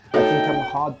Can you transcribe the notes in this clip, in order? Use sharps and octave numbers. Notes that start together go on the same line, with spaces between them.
A3 D#4 F#4 A4 C#5 G5